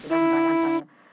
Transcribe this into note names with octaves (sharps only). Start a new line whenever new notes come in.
E4